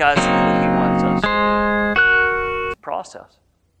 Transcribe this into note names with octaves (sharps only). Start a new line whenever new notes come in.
C#3 F#3 A#3 C4 D#4
G#3 C5
F#4 A#4 F#6